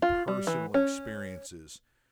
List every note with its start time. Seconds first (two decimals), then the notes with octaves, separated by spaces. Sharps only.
0.02 F4
0.28 G3
0.47 E3
0.74 C#4